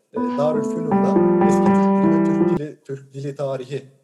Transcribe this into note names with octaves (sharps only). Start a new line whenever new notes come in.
B3
A3
G3
F3
G3
G3
E3
F3